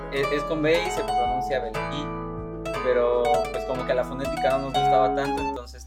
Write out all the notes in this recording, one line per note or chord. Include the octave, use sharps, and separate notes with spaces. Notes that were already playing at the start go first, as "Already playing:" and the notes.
Already playing: E3 G#3 C#4
C#5
D5
A2 G#3 G#5
F#5
E5
F#5
A2 E3 B3 D5
E5
A2 G#3 B3 D5
F#5
E5
D5
E5
E3 B3
E5
F#5
E5
C#3 G#3 C#4 F#5
G#5
A5